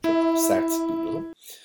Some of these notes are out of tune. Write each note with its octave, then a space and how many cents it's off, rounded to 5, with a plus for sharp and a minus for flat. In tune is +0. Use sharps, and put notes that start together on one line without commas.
E4 +0 E5 -30